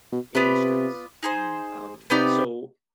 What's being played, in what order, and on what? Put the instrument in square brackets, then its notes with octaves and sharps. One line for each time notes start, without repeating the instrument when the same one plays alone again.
[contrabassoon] B2
[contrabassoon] C3 [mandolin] B3 F4 B4 D5
[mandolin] D#4 G#4 C5
[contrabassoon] C3 [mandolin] B3 D#4 G4 D5